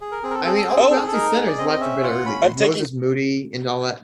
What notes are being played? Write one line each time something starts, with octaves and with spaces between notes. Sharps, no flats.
G#4
A#4
C4 G#4
A#4
A4
G#4 A4
A4
C4 G#4
A4
G#4 A4
A4
D#4 A#4
G#4
D5
C4 D#5
D#5
C#4 E5
F4 F#5
C#4 B5
C6